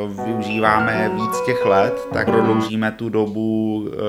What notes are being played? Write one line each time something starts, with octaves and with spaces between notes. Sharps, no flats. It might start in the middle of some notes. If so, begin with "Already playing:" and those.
B2
E7
E2
F6
F#3
C#6
B4
B4
C#4
F#1
G3
A2